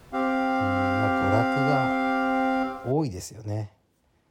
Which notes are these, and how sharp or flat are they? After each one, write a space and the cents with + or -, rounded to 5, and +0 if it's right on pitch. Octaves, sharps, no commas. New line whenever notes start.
C4 +5 G4 +0 F5 +0